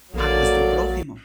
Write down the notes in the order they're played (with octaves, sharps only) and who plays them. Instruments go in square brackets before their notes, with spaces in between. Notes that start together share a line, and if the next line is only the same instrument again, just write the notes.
[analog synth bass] A#1 [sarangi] F#3 [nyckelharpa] A#3 D5 [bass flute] A4